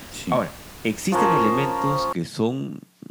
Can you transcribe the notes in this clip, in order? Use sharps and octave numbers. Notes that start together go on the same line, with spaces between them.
F3 C#4 A#4 C5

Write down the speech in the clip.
Sí. Ahora, existen elementos que son